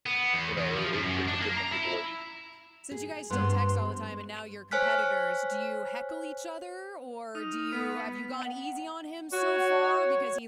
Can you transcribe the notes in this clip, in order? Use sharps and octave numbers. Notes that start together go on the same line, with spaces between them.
B3
E2
E2
F3
F#2
F#2
D4
A#3
A#5
E4
G#4
G2 B3 C4 C6
C5 C#5 G#5 F6 F#6 B6
D#4 F6
B3 B4
F#4 C#5